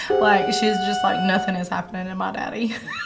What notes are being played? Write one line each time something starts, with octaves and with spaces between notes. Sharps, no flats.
G4 G#4 C5 F#5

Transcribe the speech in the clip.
like, she's just like nothing is happening to my daddy.